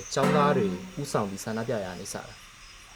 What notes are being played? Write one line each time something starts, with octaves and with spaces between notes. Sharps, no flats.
F#3 G3 B3 C5 A#5 E6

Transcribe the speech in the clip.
ចောင်းသားတွေဥဆောင်ပြီးဆန္ဒပြရနေစားတာ